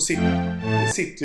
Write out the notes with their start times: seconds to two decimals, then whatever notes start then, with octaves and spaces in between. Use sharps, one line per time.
0.11 F2 F3 A3 G5
0.57 A2 A3 A5